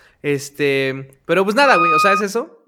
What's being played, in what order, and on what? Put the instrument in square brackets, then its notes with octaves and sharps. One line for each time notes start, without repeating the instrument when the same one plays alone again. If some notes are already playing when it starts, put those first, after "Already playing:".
[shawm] D#6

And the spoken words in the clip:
Este, pero pues nada, güey, o sea, es eso.